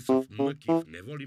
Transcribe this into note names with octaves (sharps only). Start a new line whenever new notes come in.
C3
C#3
E3